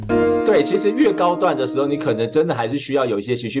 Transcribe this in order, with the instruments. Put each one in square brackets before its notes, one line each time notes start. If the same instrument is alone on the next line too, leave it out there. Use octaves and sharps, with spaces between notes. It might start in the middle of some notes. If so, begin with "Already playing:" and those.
[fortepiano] A#3 F4 [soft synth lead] D#4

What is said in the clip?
对对，其实越高段的时候，你可能真的还是需要有一些情绪。